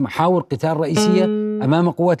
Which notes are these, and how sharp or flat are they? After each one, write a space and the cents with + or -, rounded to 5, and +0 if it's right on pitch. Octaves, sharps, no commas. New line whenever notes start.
G#3 +35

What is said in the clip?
محاور قتال رئيسية أمام قوات